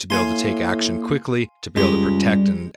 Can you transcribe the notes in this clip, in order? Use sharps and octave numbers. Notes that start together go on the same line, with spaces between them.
A2 A#3 F5 G#5 C6
C#2 F#2 G3 G#3 G4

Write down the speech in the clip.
to be able to take action quickly, to be able to protect and,